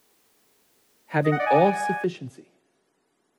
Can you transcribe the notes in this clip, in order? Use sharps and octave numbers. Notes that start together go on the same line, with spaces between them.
D#5
F#5
D5
G#5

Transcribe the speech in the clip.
having all sufficiency